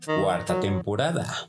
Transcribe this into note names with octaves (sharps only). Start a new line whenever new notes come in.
D#3
F#3